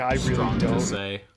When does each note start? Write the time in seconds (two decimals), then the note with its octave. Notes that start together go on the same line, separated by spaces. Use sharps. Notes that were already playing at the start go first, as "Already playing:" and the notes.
0.10 B1
0.22 B1 D3 F#3
0.36 G2 B2
0.48 A#1 C3 A#3
0.61 F3 G3 G#3 C4
0.80 G2